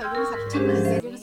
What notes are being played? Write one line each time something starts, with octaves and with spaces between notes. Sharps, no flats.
G5 C6 E6 F6 G6 G#6
A#4 C#6
G#2
G#3 C#4 D4 G4 G#4 C5
G#2 F3 F#3
C5 E5 F5